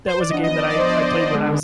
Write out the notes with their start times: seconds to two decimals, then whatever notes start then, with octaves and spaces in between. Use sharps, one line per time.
0.07 C5
0.19 D5
0.30 F3 B3 D4 D#5
0.43 D#5
0.57 D5
0.69 D5
0.78 C5
0.87 D5
1.33 D3 G#3 B3 D4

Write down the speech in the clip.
that was a game that I I played when I was